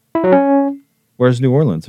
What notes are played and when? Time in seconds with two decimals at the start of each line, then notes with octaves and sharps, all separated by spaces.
0.15 E4
0.24 F#3
0.32 C#4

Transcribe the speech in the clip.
Where's New Orleans?